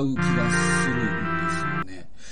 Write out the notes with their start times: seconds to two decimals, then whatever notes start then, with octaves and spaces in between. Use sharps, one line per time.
0.16 F2 D3 F3
0.52 G4 A#4
0.88 F2 E3
1.25 E4 G4
1.63 D3 F3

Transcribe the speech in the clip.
う気がするんですよね。